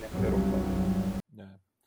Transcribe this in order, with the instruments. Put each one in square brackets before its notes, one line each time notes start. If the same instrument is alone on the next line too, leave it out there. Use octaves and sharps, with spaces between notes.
[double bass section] G1 C2 G2 F#3